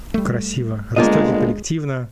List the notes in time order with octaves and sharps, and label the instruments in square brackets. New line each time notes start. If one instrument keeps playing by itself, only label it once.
[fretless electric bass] G3 A3
[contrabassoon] G1 [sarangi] G#3 [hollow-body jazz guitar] A#3 F4 D#5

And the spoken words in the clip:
Красиво. Растете коллективно.